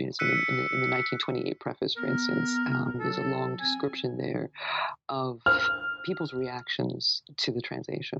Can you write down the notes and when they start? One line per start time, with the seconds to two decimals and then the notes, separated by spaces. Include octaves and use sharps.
0.19 E6 F#6 B6 C#7 D#7
1.97 B3 A#4
2.99 F#3 A4
3.60 C4 G#5
5.46 F6